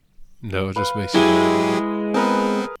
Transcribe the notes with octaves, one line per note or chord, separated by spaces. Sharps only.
B4 F5
F#3 G#3 E4 G4 G#4 G#5
B3 C4 G#4 A#4 B4